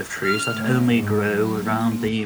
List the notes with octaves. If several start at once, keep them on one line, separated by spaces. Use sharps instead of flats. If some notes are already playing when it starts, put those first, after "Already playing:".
F6
A2
G#2
F#3
A#2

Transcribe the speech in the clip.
of trees that only grow around the